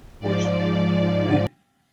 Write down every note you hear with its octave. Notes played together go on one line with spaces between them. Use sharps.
G#2 F3 D5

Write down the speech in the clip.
hoćete. Ne.